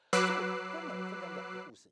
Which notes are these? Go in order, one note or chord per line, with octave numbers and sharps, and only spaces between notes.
F#3 B4 D6 E6 F#6 C7